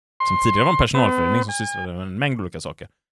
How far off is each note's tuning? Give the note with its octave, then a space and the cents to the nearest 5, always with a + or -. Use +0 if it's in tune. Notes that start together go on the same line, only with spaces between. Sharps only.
C6 +15
B3 +45
G#5 -45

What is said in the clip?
som tidigare var en personalförening som sysslade med en mängd olika saker.